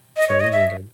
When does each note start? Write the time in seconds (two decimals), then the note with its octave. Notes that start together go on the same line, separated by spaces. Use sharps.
0.17 D#5
0.29 C#5
0.40 D#5
0.52 E5